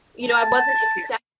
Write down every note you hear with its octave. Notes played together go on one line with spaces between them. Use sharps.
A5